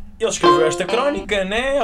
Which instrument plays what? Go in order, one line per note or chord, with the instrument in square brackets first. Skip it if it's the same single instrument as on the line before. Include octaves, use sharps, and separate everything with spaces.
[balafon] F4 C6 [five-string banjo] C5 F5
[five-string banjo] G3